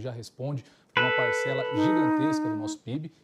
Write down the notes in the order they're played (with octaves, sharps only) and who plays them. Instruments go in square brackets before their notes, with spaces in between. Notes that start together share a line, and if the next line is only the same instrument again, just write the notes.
[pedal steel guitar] A4 B4
[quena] D#4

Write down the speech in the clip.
já responde por uma parcela gigantesca do nosso PIB.